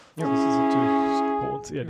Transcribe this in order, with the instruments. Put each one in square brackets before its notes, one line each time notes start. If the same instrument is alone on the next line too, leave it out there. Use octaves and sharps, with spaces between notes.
[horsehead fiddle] C#4 E4 [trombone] G#4